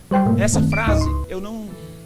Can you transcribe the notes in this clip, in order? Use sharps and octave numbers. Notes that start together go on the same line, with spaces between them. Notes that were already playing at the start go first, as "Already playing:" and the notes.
G3 C5 G5 C6
G#2 B2 A3 A#3
F#2 D#3 A3 C4
D7
C#2 G#2 D#4 D#5 C#6 D#6
C#2 C6